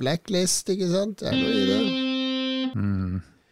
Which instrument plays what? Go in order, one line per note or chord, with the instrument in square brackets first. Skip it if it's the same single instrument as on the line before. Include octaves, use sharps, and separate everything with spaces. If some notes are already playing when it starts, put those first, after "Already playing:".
[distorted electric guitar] C4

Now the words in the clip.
Blacklist, ikke sant? Er noe i det? Hmm.